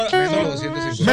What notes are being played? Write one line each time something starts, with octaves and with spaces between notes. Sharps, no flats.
F#4
D#4
C#4
D#4
E4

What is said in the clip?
Menos son- los 250.